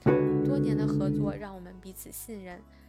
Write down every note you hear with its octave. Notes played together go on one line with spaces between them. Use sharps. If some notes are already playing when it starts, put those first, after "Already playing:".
C#2 D3 F#4 B4 C#5